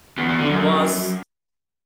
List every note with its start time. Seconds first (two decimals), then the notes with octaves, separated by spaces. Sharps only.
0.18 E2
0.28 E2
0.39 D3
0.50 F#2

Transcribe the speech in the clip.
was